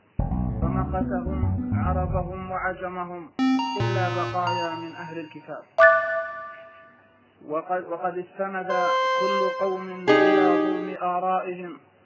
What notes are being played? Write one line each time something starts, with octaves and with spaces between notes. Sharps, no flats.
E1
B1
A2
C2
D2
B3
D2
F#2
B3
G#2
D#2
F#1
C4
A#5
A#2
A#5
E5 D6 F#6 A6
C5
D#4 G4 G#4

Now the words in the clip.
فمقتهم عربهم وعجمهم إلا بقايا من أهل الكتاب. وقد, وقد استند كل قوم إلى ظلم آرائهم